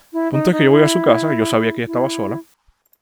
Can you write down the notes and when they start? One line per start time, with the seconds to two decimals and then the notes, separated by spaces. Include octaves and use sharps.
0.13 E4
0.32 D#4
0.52 D#4
0.71 E4
1.86 E4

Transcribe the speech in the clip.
punto es que yo voy a su casa, yo sabía que ella estaba sola.